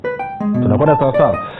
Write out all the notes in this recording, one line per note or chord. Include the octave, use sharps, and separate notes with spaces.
B4
G5
G#3
B2
A5
D5
D#5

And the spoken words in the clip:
Tunakwenda sawasawa?